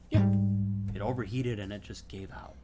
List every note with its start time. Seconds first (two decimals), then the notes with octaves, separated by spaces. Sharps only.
0.14 G#2 G3